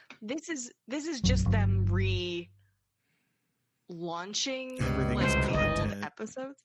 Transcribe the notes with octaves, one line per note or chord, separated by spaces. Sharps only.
A#1 F#2 F#3
G1 G2 F#3
C#2 G2
C2 F2 B2 C5
G1 G#2 D#5